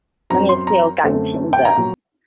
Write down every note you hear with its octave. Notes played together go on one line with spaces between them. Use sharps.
F#2 F#3 C4 A#5
C6
A#5
F#2 D3 A3 C4
G5
A#5
A#2 F#3